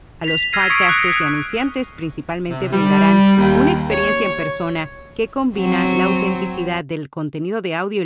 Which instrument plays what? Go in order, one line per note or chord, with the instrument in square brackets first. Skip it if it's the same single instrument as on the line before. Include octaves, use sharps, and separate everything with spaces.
[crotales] B6 F7
E6 F6 G#6 A#6 C7 D#7
C#6 D#6 G#6 B6 C#7 D7
F#6
[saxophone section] C3
G3
D#2
C#5
[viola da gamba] F#3 C4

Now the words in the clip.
a los podcasters y anunciantes. Principalmente brindarán una experiencia en persona que combina la autenticidad del contenido de audio y